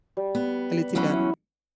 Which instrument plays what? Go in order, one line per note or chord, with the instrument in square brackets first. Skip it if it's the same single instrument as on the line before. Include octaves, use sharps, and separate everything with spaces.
[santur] G3
[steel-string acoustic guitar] B3
[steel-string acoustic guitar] E3 F#3 C#4 [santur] F#5 B5 E6
[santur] E5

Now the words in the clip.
Eller till den